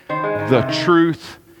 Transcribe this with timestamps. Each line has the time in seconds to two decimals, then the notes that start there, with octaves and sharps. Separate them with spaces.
0.09 D#3 C5
0.24 G#3
0.39 D#3
0.54 C3
0.68 D#3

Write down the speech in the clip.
the truth,